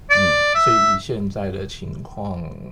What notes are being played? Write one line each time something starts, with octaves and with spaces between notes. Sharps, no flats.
D5
E5